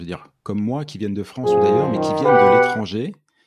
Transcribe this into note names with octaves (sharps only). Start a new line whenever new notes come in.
F#2 A#2 F3 G#4
D#3
B2 G4 B4 F#5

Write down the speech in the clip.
veux dire, comme moi, qui viennent de France ou d'ailleurs, mais qui viennent de l'étranger